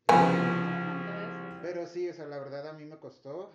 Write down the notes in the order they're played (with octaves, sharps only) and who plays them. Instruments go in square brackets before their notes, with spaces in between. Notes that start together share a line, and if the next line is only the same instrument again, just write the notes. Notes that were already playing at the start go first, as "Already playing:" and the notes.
[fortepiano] C2 C#3 F3 [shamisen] B3 G#5